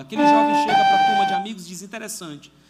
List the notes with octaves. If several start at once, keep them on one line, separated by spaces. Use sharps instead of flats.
D4 A5
G5